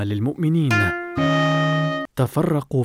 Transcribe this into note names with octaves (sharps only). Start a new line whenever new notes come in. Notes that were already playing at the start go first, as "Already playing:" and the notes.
F4
D#3 C#4 D#5